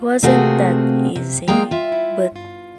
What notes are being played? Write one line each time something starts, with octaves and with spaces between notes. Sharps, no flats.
C3 A3 A#3 C4 F#4 G#4
C3
G#3 A#3 G#4 G5 A#5
F4 E5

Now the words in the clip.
wasn't that easy, but